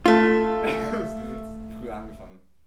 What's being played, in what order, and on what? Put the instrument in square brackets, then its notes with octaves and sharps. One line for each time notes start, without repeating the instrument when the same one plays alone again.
[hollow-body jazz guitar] A3 F4